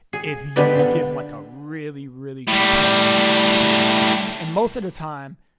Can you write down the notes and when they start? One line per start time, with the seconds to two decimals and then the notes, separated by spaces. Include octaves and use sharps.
0.13 G#4
0.56 D3 G#3 B3 G4 B4 D5
0.75 D3 B3
2.48 A2 G3